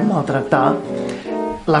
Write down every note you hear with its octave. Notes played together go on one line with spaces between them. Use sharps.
F2 D#4 G#4
G#3 C#4 D4 G4 G#4
B2 G3 G#3 C#4
A3 D#4 F#4 A#4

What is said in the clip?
i maltractar l'ha